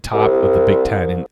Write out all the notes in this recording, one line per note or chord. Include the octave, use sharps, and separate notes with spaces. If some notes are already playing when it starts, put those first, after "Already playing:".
C2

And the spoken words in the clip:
top of the Big Ten, and